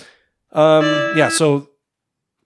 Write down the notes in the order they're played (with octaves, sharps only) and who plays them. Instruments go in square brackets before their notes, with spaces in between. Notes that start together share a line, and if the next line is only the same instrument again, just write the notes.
[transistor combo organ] E4 [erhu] D5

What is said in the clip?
um, yeah. So